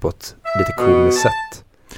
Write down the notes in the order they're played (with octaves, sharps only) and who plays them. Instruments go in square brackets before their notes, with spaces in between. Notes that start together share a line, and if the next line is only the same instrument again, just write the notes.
[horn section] E5
B2
A5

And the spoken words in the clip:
på ett lite komiskt sätt.